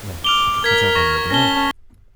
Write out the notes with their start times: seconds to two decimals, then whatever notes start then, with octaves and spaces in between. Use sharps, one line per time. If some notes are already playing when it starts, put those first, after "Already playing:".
0.24 D6 F6 F7 G7
0.64 A#4 G#6 B6
0.95 C#6 A#6
1.31 C#4 A5 A#6 G7